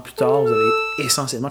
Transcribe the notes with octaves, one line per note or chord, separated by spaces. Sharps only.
A4
E6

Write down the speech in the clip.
plus tard, vous avez essentiellement